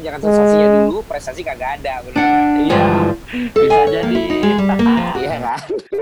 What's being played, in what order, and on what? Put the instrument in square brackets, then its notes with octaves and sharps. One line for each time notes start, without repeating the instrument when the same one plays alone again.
[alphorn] G#3
[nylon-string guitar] D4 F#5
G2 D3 E3 F3 G#3
A4
G#5
C#5
A#3
E4
D#4
G#3
G3
A#3
F3
F#4
A#2